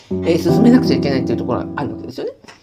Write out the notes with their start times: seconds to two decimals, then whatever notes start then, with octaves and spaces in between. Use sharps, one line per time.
0.11 F#2
0.48 E3 B3 E4 G4
0.85 F#2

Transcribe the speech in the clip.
えー、進めなくちゃいけないっていうところがあるわけですよね。